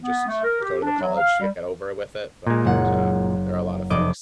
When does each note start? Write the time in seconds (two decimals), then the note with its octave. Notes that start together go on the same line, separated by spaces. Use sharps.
0.03 B3
0.27 A3
0.44 A#4
0.61 G4
0.83 D4
0.99 F#3
1.17 F5
1.41 G3
2.47 A#2 G#3
2.65 F#1 F#5
3.90 F1 D5 D#5 D6